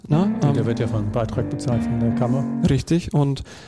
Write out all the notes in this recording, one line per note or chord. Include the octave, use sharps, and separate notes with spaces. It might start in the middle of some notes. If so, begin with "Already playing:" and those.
B1 A3
B2
G1
G2 D3
D2 A#3
C#3